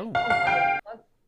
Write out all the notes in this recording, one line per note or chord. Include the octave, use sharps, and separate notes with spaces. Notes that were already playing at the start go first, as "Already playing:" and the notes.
F5
F5
G5